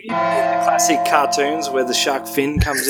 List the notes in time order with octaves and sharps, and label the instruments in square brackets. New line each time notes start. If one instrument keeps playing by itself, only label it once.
[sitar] A2 F3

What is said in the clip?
you've seen the classic cartoons where the shark fin comes